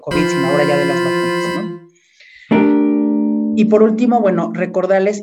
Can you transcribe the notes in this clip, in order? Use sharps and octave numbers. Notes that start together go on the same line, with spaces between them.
E3 F3 F4 C5 B5
A3 D4 G4 A#4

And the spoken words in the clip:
COVID, sino ahora ya de las vacunas, ¿no? Y por último, bueno, recordarles